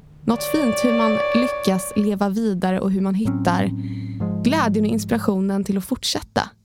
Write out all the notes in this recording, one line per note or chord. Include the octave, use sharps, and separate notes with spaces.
C#5 D5
A2 F#3 C4 C#4
G#2 F3 G#3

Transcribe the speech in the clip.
något fint hur man lyckas leva vidare och hur man hittar glädjen och inspirationen till att fortsätta.